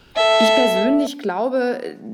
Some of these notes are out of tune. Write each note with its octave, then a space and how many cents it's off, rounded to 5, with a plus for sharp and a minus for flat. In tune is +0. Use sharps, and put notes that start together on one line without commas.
A4 +0 E5 +0